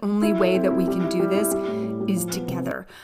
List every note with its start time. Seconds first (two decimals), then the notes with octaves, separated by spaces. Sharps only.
0.22 E4
0.39 A4
0.54 C4
0.71 E4
0.88 G3
1.04 E4
1.20 G3
1.35 E4
1.51 G3
1.68 A2
1.84 G3
2.00 G3
2.16 F3
2.33 B3
2.48 C3